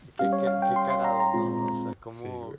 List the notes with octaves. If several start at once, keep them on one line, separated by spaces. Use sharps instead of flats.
G3 C#4 G4 F5
C#5
F5
G5
C6
C6
A#5
A#5
A#2 G#3 C4 F4